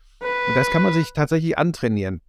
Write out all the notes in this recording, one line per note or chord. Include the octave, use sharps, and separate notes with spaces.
B4